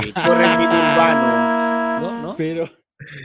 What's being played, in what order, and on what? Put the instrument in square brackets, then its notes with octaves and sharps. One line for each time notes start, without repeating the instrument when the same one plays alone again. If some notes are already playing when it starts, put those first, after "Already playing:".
[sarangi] A#3 [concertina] E4